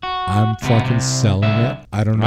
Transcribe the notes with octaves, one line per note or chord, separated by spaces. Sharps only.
F#4
C#2 C3 B3
C2 C3
C2 D3 E5